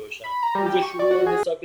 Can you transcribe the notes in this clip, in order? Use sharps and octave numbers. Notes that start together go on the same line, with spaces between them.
B5
A#5
G3
G4
C#6
D5
F#4
G#4